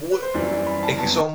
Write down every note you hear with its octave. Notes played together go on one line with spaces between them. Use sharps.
B4
C5
F#2 E3 G3 C4 D5
B5
A5
F#3 B3 A5